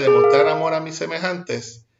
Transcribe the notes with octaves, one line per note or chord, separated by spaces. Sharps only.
G#4
A#4
F5